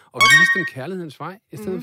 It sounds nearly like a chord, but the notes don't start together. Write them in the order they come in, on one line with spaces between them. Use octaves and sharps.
C#6 G6 A#6